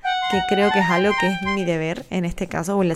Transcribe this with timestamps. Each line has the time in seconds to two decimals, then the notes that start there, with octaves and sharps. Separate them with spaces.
0.04 F#5 G5
0.22 C6
0.32 A#5
0.61 C6
0.71 A5
0.80 A#5
0.89 G5 C6
1.10 C6
1.18 A#5
1.46 C6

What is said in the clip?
que creo que es algo que es mi deber en este caso o en la